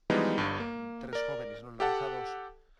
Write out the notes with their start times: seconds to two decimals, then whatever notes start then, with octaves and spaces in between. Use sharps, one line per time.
0.10 E3 F3 G3 G#3 B3 D#4
0.38 G1 G2
0.60 A#3
1.13 A#4 D5
1.80 G4 A4 F#5 A5